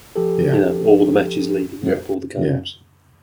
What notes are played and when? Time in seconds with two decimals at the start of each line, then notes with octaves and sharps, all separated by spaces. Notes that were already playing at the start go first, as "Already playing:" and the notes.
0.16 F3 G4 A4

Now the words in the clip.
Yeah. you know, all the matches leading Yeah. up, all the games.